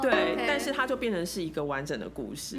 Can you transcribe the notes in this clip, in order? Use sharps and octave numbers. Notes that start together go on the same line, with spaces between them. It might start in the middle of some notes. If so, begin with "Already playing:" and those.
A3 D#4 F#4 D#5